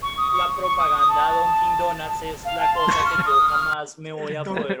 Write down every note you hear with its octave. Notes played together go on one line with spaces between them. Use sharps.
C#6
D#6
C#6
C#6
D#6
D#6
A5
F5
A5
C6
C#6
F6
D#6
F6